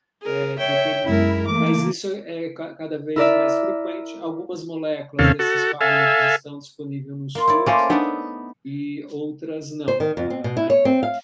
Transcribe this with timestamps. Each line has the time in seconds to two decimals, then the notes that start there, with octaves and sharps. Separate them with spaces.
0.21 G#4 A#4
0.58 C#5 E5 G5
1.05 F#2 G#3 E4 A#4 E5
1.47 E3 A3 A#3 D6
3.16 E4 A#4 D5 E5
5.19 D#2 C3 C#4 A4 F5
5.39 F#4 A4
5.81 A4 E5 F5 G#5
7.35 A#3 F4
7.47 E4 C#5 D5
7.66 A3 A#3 C#4 C5 D5
7.90 B3 D4 D#4 D5 E5
9.88 C5
10.00 D#3
10.17 F2
10.30 C4
10.44 B2
10.57 E4
10.70 C#5
10.85 C4
11.03 F5